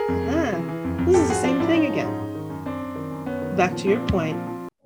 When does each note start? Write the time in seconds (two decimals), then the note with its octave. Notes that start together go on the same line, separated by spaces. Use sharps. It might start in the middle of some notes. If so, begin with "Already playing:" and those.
Already playing: G#4 A#4
0.08 F2
0.23 C3
0.38 C3
0.53 E3
0.69 E3
0.84 F2
0.99 F2
1.14 G#2 G4 A4
1.29 F3 F#4 G#4
1.44 F3 C4 D4
1.60 G#2 D4 E4
1.74 G#2 C#4 D#4
1.89 F3
2.05 G#2
2.20 G#2
2.35 D#3
2.50 F#2
2.66 F#2 C4 D4
2.81 F#2
2.96 D#3
3.11 F#2
3.26 F#2 B3 C#4
3.42 D#3
3.56 A#2
3.72 F3
3.87 A#2 C4 D4
4.02 F3
4.18 A#2
4.32 F3
4.47 F3